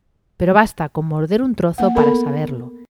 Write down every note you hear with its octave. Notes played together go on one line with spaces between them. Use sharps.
A#3 F#5
B3 A4 A#4 B5